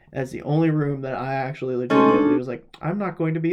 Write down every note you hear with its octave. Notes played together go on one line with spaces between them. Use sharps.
G#3 A3 C#4 D#4 A4 C6
D4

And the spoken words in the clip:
That's the only room that I actually legitimately was like, I'm not going to be